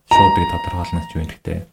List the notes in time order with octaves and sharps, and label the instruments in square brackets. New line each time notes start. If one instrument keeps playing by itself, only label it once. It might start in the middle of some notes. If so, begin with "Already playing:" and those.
[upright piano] A#5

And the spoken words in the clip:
Шууд нэг тодорхойлно ч юм гэхдээ.